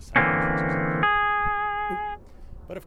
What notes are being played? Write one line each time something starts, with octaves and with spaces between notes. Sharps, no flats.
D3 E3 F#3 A#3 C4 C#4
G#4